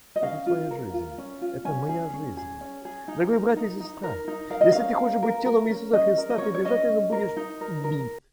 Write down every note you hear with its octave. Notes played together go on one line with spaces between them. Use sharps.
D#5
C#4 F5
F4
A#4
F4
C#4
F4
C#4 G#5
G#4
C#4
G#4
C#4
G#4
D#4
A#4
D#4
D#4
A#4
D#4
A#4 F5
D#5
C#4 F5
A#4
A#4
A#4
C#4
C#4 D#5
A#4
D#5
C#5
C#4
C#5
C#4 D#5
C#4
A#4
D#4
A#4
A#4